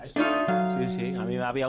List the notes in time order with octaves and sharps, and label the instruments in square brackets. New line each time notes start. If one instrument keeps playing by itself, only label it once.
[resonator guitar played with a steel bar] A3 D#4 F4 [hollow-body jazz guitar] D4 C#5
[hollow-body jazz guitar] F#3 [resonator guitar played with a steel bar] F5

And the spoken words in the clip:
sí. eso. Sí, sí, a mí había